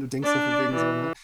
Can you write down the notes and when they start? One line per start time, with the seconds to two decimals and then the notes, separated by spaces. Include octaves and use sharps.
0.23 D4 D5
0.74 E3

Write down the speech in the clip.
du denkst so von wegen so, ne,